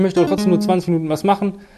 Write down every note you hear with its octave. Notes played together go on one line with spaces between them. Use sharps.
F4
D4
G#3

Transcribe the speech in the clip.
möchte aber trotzdem nur 20 Minuten was machen.